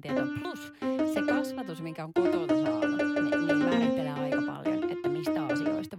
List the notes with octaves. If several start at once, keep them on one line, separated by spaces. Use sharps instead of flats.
C4
D4
C4
D#4
D4
D4
C4
F4
D#4
F4
D#4
D#4
D4
D4
D4
D4
D4
C4
A#3
C4
C4
D4
D#4
F4
F4
D#4
D4
D#4